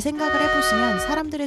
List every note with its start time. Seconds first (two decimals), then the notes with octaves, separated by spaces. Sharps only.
0.20 F#4 D#5